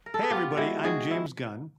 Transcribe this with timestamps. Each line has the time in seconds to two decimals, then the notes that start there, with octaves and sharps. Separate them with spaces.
0.06 A#4
0.14 A4
0.23 G#4
0.30 B3 F4 G4
0.57 G#3 E4 F#4
0.83 D#3 F#4 G#4
1.11 E4